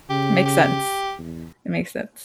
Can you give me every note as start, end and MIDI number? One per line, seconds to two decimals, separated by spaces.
0.10 0.79 49
0.10 0.41 67
0.45 1.15 67
1.19 1.46 40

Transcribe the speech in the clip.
makes sense. It makes sense.